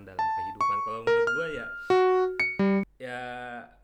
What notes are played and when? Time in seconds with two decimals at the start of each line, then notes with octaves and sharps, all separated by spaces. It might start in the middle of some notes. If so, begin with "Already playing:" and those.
0.19 A5
0.61 C#6
1.07 A#4
1.27 F6
1.90 F#4
2.40 C#7
2.59 G3